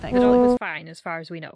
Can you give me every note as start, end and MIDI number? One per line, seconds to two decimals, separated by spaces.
0.13 0.54 59